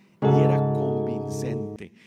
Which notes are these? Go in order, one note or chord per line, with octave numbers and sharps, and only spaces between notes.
G#2 C#3 F#4 A4